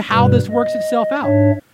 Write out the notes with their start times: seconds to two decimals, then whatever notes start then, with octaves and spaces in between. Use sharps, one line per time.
0.11 G2 B2 G3 B4
0.50 D#5
1.23 G#2 D4 C#5 E5